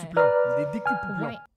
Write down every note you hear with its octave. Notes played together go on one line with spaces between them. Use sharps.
B4 D5 A#5 F6
G#5 F6